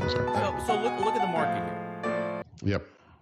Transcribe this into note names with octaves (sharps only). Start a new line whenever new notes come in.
B2 G#3 B4
A5
G#5
B2 G#3 F#5
G#5
A5
F#5
A2 F3 G#3 F5
A2 F3 A3 D5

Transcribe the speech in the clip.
things are? So so look look at the market here. yep.